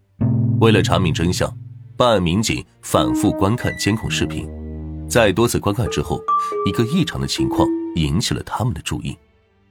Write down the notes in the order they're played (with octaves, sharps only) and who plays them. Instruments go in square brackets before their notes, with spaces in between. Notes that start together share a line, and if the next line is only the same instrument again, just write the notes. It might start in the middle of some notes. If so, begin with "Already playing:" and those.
[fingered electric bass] A2 C3
[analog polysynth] D#4
B6
D#2
[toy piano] A4
D6
G#4
E4
E4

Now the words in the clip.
为了查明真相，办案民警反复观看监控视频，在多次观看之后，一个异常的情况引起了他们的注意。